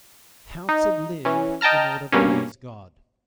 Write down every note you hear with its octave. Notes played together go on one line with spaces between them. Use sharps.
D#4
E3 C#4
D#5 G5 A5 A#5 F6
G2 B2 A#3 C#4